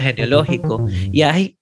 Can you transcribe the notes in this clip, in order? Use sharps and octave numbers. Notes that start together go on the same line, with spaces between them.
C3
A#2
F3
D#3
A#2
G2
F2
G2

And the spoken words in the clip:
genealógico, y ahí